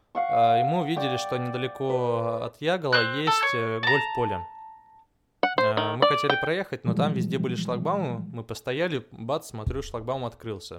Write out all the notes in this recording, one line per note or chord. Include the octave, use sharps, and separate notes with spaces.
F5 F#5 C#6
D5 G5 C#6
B4
C4 F#6
A4
C#5
A5 A#5
F#5
C5
D#3
D5
G5
A#2 E3 F3 G3 G#3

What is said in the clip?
А, И мы увидели, что недалеко от Ягола есть э, гольф-поле. Мы хотели проехать, но там везде были шлагбаумы. Мы постояли, бац, смотрю, шлагбаум открылся.